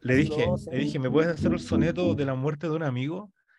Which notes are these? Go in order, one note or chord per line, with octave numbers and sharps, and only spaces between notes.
F#2 C#3 G#3
F#2 C#3 G#3
D3 A3 D4
D3 A3 D4
F#2 D3 G#3 B3 E4
F#2 D3 G#3 B3 E4
G#2 G#3 C#4 E4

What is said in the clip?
le dije, le dije, ¿me puedes hacer el soneto de la muerte de un amigo?